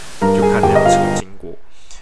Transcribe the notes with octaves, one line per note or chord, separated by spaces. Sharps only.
G2 A#4 A#5
G#4 G#5
G1 G4 G5
D#5
F4 F5